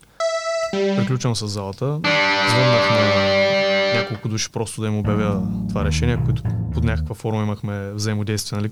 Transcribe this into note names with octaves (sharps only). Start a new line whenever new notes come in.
E5
G3
G3 D4
A1 A2 F#3
D#2
B1 G#2 D#3
A1 F2
D#2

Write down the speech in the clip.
приключвам с залата. Звъннах на няколко души просто да им обявя това решение, които под някаква форма имахме взаимодействие, нали,